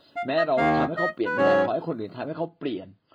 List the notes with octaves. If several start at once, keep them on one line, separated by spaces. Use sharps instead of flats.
F5
D#5
D#2 D#3 A#3 F5
D#5
B4
G#2 F#3 C#4 C#5